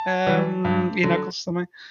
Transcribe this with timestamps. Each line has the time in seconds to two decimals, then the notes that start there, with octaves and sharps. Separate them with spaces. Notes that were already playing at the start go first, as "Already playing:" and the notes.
Already playing: A5
0.27 E3 G3
0.65 G2
1.03 D3 F#3